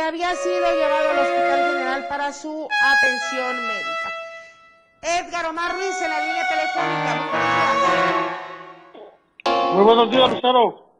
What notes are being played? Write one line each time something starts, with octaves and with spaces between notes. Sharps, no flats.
C#5 D#5
F4 F5
G#5
E5
F#5 C#6
D#3 D4
A#2 E3 C#5
E3 F3 F#4
A#3 C4 C#4 F4 C#5
A#2 D#3 F#3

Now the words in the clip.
había sido llevado al Hospital General para su atención médica. Edgar Omar Ruiz en la línea telefónica. Muy buenos días. Muy buenos días, Lucero.